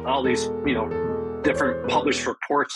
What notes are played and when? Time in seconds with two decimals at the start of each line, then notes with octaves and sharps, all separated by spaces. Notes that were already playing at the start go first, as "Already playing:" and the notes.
Already playing: E2 A#4
0.24 B2 G#3 A4
0.64 E2
0.91 A4
1.04 B2 G#3
1.44 E2 C5
1.55 C#5
1.65 C5
1.84 B2 G#3 B4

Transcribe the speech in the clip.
all these, you know, different published reports